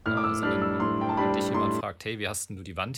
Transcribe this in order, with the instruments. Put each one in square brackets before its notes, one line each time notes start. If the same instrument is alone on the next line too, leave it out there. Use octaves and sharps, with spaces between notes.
[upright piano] A2 F6
D6
E6
G3 D4 F6
E6
A2 C6
G5
A5
G3 D4 B5
A2 C6